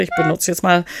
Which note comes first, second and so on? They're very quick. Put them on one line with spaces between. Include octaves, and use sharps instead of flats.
F5 F#5 F#4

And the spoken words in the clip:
Ich benutze jetzt mal